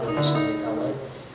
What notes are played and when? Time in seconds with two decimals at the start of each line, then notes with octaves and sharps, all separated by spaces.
0.07 D#4
0.17 D3
0.26 E4
0.35 D#4